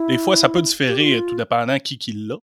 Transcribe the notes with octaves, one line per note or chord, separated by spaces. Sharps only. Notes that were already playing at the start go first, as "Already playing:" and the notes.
Already playing: E4
G4
G4
F4